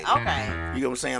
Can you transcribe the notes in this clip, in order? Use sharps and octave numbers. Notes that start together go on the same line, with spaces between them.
A#2
E2
G#2
E2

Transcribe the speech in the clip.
it. Okay. You know what I'm saying?